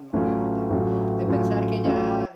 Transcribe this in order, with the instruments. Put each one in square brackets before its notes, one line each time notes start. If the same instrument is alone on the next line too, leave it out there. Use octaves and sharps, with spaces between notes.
[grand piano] A1 A2 F#3 C#4 F4
A1 A2 F#3 C#4 F4
A1 A2 F#3 C#4 F4
A1 A2 F#3 C#4 F4